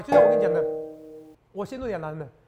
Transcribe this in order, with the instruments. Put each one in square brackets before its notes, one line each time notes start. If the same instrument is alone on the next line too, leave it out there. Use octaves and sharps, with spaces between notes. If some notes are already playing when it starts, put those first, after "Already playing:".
[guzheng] D#3 [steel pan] B4 D5 F5 G#5